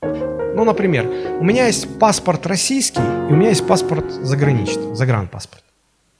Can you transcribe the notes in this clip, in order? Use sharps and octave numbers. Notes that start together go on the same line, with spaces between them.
D#2 D#3 A#3 C#5
C5
A#4
A#4
F#4
F#4
F#4
C#2 C3 D#3 G#3
F#2 C#3 F#3 A#3 F4
F#4
F#4
G#2 F#3 A#3 G#4
A#4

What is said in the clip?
Ну, например, у меня есть паспорт российский, и у меня есть паспорт заграничный, загранпаспорт.